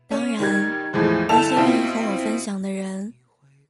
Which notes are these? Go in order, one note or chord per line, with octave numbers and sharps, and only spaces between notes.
C#4
D#3 G3 G#6
E2 A2 E3 F3 G#3
G1 E4 A4 A5 F7
B2 C4 E4 F4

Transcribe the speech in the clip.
当然，那些愿意和我分享的人，